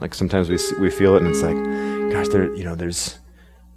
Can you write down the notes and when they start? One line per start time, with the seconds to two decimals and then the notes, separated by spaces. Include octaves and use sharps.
0.50 G4 G#4
1.25 G#3 C#4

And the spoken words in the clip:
Like sometimes we we feel it, and it's like, gosh, there you know there's